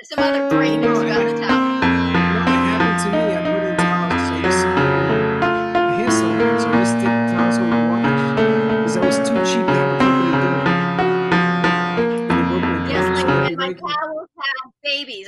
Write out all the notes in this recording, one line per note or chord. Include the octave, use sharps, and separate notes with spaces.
C#4
D#3
A#3
A#3
C4
F2
F3
C4
F3
D#4
D#4
F3
F2
F#3
C#3
A3
F4
F4
A2
A#3
A#2
A#2
A#2
A#2
C#3
A3
A3
C#4
F#3
C#3
C4
C#3
F3
F#4
F3
F3
A#3
F2
F2
F#3
C#3